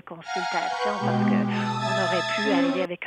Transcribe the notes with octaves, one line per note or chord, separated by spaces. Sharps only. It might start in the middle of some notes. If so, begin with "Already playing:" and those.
F5 F#5 G#5 A#5 F6
B4 C#6 G6
B2 G#3 G4
A5 D#6 E6
E5 A5 D#6 E6 G#6 A6
C4 C#4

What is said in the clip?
consultation parce que on aurait pu arriver avec